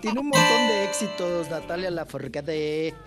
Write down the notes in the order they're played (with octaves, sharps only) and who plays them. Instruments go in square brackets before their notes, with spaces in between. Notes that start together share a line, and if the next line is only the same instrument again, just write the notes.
[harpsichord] D4 C5 B5